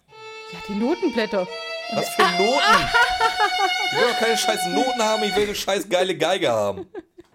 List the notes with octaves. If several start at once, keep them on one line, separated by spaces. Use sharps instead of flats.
A4
A#4
E5
F5
F5
F#5
F#5